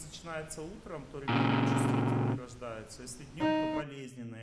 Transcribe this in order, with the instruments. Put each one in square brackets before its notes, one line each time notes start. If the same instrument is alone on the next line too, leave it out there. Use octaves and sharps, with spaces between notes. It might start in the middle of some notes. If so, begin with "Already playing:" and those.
[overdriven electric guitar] A#2 C#3
[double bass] D#4